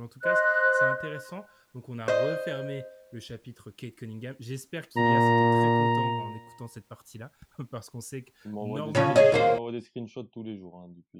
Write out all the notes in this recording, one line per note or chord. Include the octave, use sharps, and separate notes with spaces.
C5 D#5 C6 F#6
C5 D#5
A#2 A#5
C#3 F3 C#4
G#4 C#5 D#5
D#2 A#3 C5